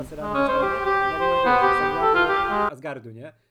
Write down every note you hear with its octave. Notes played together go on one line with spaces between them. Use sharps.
G#3
C#4
C5
G4
G4
C5
B3
G4
A4
F4
G4
G#3